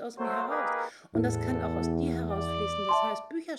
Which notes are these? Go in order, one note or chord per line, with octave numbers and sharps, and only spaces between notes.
F#3 A3 C5
A#3 D#4 G4 G#4 A#4 B4
E2 A2 A4
D5
E5 A5 C6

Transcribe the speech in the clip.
aus mir heraus. Und das kann auch aus dir herausfließen. Das heißt, Bücher